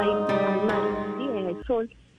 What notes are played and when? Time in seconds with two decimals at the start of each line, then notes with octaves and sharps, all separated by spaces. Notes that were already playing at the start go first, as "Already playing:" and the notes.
Already playing: G#2 G3 D#4
0.29 G3
0.69 G#2